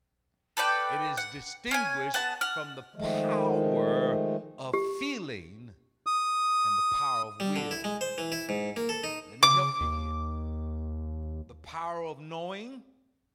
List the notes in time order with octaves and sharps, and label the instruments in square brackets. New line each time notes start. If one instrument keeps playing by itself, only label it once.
[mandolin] A4 B4 D5 G5
F#5
C#4 G#5
B3 F#5 A5
F#5 F6
[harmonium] D#3 F3 G#3 A3
[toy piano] G4
[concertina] D#6
[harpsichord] G3
D3
E4
G#3
C5
E3
E4
G#2
A#3
A4
D#4
[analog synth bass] C#3 [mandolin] D6
[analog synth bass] D#2